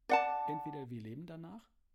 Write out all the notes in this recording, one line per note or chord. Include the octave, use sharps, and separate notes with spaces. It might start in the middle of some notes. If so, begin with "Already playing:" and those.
D5 F#5 A5